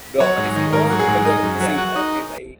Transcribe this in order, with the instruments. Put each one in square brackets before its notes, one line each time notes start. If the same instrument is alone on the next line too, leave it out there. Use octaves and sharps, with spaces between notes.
[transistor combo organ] F#3 [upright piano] C#5
[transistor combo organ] G#2
D#3
[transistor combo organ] G#2 [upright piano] A#4
[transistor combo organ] F#3
[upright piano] G#4
[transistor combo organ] G#2
D#4
F#2
F#3
F#4
D#4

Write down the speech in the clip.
dua kompetisi Oh, ikutan dua kompetisi. Iya. Oke, baik.